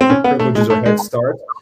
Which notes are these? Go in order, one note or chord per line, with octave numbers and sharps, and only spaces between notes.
C4
C#4
B3
A3
G#3
A3
G#3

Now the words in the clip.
of privileges or head start.